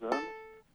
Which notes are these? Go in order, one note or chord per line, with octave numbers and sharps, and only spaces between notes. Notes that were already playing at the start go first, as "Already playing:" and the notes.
A4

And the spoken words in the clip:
anos,